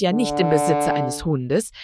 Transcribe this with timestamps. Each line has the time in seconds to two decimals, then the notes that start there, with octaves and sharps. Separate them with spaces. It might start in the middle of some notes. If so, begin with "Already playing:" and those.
0.13 D3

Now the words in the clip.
ja nicht im Besitze eines Hundes,